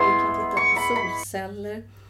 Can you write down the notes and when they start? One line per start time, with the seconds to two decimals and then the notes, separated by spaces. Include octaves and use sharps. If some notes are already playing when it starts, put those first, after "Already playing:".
Already playing: G#3 B3 E4 C6
0.57 C#6
0.76 B5
0.96 B5